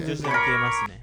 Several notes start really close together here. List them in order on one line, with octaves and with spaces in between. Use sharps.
D6 B5 C#5 A#4